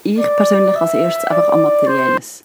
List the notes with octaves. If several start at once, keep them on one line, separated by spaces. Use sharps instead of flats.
D5
E5
D5
C5